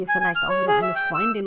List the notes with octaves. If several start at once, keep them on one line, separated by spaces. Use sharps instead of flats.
G#5
G#5
F6
C#5
G#4
E5
G5
E6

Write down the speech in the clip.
ihr vielleicht auch wieder eine Freundin